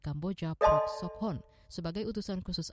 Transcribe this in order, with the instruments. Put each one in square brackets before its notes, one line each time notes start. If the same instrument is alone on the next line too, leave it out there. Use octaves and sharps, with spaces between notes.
[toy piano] A4 D5 D#5 A5 C6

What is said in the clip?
Kamboja Prak Sokhon sebagai utusan khusus